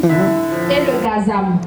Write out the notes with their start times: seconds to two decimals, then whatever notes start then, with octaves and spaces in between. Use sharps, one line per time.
0.09 D3 E4 E5
0.51 F3